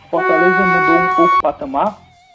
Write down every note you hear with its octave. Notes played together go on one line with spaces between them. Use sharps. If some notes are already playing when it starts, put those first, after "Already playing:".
F#4
C#6